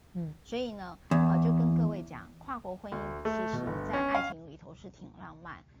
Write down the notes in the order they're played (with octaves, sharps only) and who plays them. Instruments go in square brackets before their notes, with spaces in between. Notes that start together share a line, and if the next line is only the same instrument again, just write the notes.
[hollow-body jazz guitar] E2
[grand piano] D2
A3
B2
G1
C#4
F5